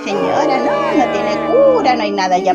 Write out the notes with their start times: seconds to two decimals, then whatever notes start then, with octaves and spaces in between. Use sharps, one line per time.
0.11 D#3 E4 G#4 C#5 D5
0.62 D#2 G#3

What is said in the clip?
señora, no, no tiene cura, no hay nada ya